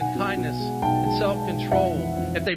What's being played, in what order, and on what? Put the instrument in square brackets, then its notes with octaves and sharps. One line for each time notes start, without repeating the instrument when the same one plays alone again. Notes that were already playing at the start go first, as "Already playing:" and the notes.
Already playing: [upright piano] B1 F#5 G#5
B2
B2
G#3
B1 G5 A5
G#3
G#3
B1
F2 E5 F#5
E3
F2